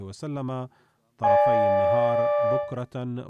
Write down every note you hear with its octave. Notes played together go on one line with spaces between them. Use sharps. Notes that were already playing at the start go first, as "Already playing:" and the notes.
D5 G#5